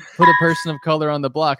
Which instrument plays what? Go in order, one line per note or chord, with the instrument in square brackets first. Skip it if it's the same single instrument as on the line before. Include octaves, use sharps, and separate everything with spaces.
[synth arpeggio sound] B5 G#6 A#6